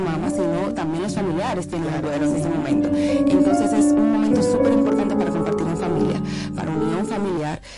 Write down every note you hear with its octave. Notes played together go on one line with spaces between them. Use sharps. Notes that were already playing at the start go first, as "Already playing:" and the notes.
Already playing: F2 G#3 F4 F#4
D4 D5
F#2 D3 F3
D4 D5
F4 F5
G#2 F#3 B3 D4 D5
D4 D5
C#4 C#5
D4 D5
F4 F5
D4 D5
G#2 F3 B3 D4 B4
C#4 C#5
A3 A4
G#3 G#4
A4
G#4
F#4
A4
G#4
F#4
F#2 D3 F#3 G#3 G#4
A3 A4
A3 A4